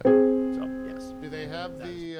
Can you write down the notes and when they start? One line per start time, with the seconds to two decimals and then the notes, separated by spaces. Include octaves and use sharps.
0.05 C4 G#4